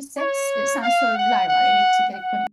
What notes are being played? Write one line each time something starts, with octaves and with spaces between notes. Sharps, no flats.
C#5
F5
F#5
F#5
F#5